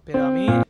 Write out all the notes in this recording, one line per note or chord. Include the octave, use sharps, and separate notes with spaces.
C4
A#2